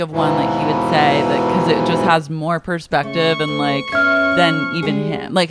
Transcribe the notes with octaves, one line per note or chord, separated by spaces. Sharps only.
D#2 G#2 B2 E3
C#3 A3 C#6
D2 A3
E2 C3 C#4 E5 F6 G#6
F3
G3 G#3 G4 G#4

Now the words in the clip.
of one that he would say that because it just has more perspective and like than even him. Like